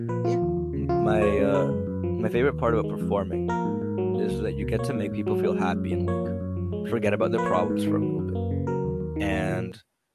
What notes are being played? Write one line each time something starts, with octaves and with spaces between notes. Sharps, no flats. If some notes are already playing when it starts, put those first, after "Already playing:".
Already playing: A#2
F3 B4
F3 F4
D#2
D#2
C#3
F3 F4
D#2
G#3 C#5
C#3
G#3 B4
F#2
F#2
F3
F#3
D#2
D#2
D#3
G#3
F2
F2
F3
A#3 A#4
G#2
G#2
F#3
A#3
C#2
C#2
B2
A#3 C#5
G#2
G#2
F#3
G#3
F#2
F#2
F3
A#3 C#5
F#2
F#2
F3
G#3
G#2
G#2
F3
A#3 B4
C#5
G#2 B4
G#2
D#3
F#3
F#2
A#3
C#3
F#3 A#4
D#2
D#2
D#3
A#3
A#2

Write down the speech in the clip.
Yeah. My uh my favorite part about performing is that you get to make people feel happy and like forget about their problems for a little bit. And